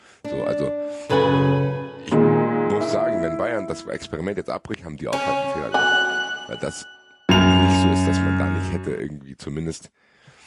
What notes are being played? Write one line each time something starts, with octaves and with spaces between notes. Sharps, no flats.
D4
F#2 C#3 A4 B4 F#5 G#5
A#2 D#3 G#3
E4
C#4
F#3 F#4 G#5 F#6
F#2 F7